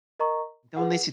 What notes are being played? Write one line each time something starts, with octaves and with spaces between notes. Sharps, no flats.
A#4 D#5 A#5 C#6
G#4 B4 F#5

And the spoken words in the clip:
Então, nesse